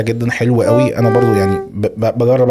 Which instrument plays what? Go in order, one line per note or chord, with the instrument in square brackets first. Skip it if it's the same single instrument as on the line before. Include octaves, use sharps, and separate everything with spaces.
[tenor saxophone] D4
G4